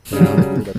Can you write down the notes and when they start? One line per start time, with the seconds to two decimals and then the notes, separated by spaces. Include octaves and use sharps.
0.13 C#3
0.16 G3
0.19 F#3